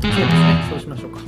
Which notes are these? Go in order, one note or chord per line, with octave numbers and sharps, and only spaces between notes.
G#3
G#2
G3
B2
E2